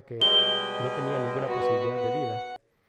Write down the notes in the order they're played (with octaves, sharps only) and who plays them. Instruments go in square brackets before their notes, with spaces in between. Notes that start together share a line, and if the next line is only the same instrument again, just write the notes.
[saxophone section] B2 G3 G#3 [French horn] D#5 [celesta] G7
[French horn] B3 [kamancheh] F#4 B4
[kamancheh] F#5